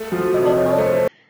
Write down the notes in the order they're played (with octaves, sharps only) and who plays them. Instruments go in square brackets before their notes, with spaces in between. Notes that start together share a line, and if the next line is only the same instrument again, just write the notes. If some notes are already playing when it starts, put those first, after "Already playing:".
Already playing: [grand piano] A3
[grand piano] F3 [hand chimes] F#4
[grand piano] C3 [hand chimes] D#5
[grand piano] F2 [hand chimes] C#5
[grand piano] A3 [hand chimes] C5